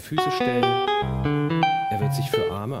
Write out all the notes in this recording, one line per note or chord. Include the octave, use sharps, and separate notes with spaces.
F#4
B3
G4
G#4
C2
D3
E3
G5
C#3
A4